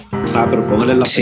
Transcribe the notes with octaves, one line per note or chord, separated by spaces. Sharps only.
G#2 C3
A#2 D#3
C3 F3
C3 F3
C3 F3
A#2 D#3
C3 F3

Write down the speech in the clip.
Ah, pero pónganle la Sí.